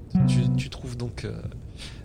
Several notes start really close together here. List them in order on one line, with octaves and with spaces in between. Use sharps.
F#3 C3 B3